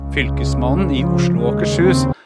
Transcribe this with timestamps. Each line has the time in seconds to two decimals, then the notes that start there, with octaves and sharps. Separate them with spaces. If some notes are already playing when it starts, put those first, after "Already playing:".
Already playing: C#2 C#3
0.95 F3
1.37 D#2 C#3 G#3
1.80 C4